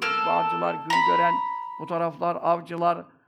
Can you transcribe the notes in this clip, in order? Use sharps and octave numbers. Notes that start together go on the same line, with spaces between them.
A#3 A4 F6
A#5 B5